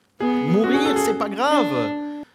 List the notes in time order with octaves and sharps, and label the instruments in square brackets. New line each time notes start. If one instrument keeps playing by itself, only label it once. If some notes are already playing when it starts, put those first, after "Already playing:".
[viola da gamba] B3 [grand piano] G#4
[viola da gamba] C#4 [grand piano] F#4
[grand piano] G#4
A4
G#4
[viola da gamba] D4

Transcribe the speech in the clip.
Mourir, c'est pas grave.